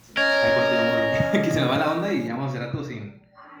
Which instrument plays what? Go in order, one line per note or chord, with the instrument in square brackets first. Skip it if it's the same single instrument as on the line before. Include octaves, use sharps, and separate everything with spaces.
[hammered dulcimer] C#4 [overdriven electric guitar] A#4 [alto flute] D#5 [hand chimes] G#6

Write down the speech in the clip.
A ver cuánto vamos de... que se nos va la onda y ya vamos a hacer rato sin...